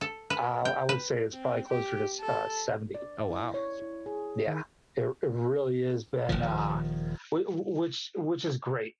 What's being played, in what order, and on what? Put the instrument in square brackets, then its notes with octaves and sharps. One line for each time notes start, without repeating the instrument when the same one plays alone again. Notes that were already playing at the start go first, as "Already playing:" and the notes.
[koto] A4
B4
G5
B4
[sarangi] C4
G4
A4
[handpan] D5
E4
C#5
E4
G#4
D#3
[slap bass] D#1 B1 D#3 F3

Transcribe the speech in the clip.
uh, I would say it's probably closer to uh, 70. Oh, wow. Yeah, it, it really has been, uh, which, which is great.